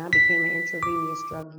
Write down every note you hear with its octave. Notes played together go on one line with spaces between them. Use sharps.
B6
D6